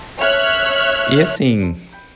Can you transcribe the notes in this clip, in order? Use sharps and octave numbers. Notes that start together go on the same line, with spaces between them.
C#5 E5 F6 F#6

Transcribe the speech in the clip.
E assim,